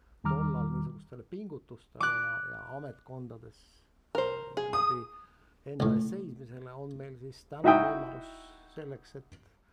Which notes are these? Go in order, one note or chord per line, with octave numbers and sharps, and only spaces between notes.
E2 D#3 G3 A#5 D6 F6
D6 F#6
A#4 C5
G#4
D#6
C#2 A2
D#4 E4 F#4 E5 G5 D#6